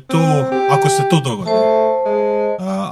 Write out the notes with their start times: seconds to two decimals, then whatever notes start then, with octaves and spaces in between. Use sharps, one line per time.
0.09 C4
0.51 G4
1.46 A3 C5 A5
2.05 G#3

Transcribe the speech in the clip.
to, ako se to dogodi, a,